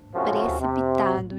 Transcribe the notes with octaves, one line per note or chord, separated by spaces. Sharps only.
F#2 A2 C3 F3 C#4 F#4
C3